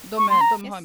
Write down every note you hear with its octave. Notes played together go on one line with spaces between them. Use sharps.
C#6
C6
A#5